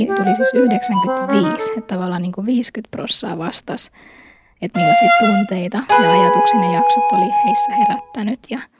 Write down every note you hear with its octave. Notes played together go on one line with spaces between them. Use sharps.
G4
F#5
C5
B4
F#5
F#5
B5
C4
C#4
D#4
A4
F5
G#4 B4 G#5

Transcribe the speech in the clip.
Ja niitä tuli siis 95, että tavallaan niin kuin 50 prossaa vastasi, että millaisia tunteita ja ajatuksia ne jaksot oli heissä herättänyt. Ja